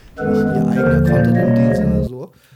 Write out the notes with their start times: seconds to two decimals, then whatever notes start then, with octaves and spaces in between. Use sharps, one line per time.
0.19 F#2 D#3 G#3 B3 A4 B4
0.48 C3 E3 G#3 B3
0.77 D#2 D3 F3 A#4 C5
1.06 A#2 F3 A#3 C5 D5
1.35 B2 G3 A#3 C#5 D#5
1.65 D2 C#3 F3 G#3